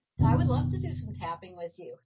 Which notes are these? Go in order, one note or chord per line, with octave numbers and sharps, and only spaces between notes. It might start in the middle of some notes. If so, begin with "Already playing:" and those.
F#1 B2 D3 D#3